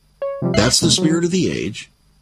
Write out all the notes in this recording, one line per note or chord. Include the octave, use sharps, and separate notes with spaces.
C#5
C3 F3 G3
C2 E5 F#6 C7
D#2 B2 G#3
F3 F#3